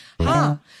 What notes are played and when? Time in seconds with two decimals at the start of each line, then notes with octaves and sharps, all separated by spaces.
0.20 E2
0.27 C3
0.34 D3